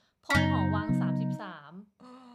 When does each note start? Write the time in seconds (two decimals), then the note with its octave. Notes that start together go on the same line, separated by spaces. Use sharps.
0.30 C#4
0.34 F#2 C#3 F#3 B3 D#4
0.89 C#3 F#3 B3